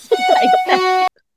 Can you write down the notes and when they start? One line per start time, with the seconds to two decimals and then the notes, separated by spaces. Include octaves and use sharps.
0.12 F#5
0.68 F#4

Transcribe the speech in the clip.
带一个袋，